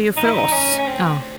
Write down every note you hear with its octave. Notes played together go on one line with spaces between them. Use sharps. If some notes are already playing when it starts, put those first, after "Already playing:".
D#4
E4
D#4
C#4
C#4
C4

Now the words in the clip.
ju för oss. Ja.